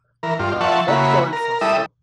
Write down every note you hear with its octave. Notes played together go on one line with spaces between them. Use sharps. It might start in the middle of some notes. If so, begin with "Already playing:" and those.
E3 A#4
G2 F4
F3 E5 F#5 A5 C#6
C#3 A#3 E4 F#4 B5
A#4
G3 E4 A4 E5 D#6